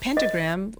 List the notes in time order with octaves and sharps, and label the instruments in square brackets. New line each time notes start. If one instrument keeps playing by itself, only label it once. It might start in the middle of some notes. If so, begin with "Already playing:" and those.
[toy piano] D#5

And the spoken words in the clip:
Pentagram,